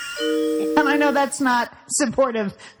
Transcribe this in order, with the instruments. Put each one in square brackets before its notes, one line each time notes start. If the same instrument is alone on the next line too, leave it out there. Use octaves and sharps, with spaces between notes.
[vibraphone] D#4 A#4 D5